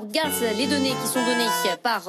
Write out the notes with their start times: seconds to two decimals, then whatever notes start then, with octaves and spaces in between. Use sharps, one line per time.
0.24 F#2 A4 F#5
0.63 G2
0.88 D2 C4 F4
1.15 F3 E4 A5
1.46 B4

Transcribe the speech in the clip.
regarde les données qui sont données par